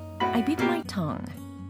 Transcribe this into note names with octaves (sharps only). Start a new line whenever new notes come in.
A2 F#4 B5
B2 A#3 G4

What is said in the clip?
I bit my tongue.